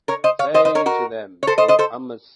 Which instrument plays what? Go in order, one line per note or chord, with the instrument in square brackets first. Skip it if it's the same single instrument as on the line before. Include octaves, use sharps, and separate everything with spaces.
[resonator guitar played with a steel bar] A#4 C#5
C5 D#5
C#5 F5
C5 D#5
C5 D#5
A#4 C#5
F#4 A#4
C#5
A4 C5
C5 D#5
C5 D#5
A4 C5